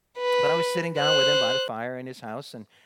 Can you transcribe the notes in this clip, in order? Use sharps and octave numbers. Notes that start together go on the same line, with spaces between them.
B4
C5 F#6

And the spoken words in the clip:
But I was sitting down with him by the fire in his house, and,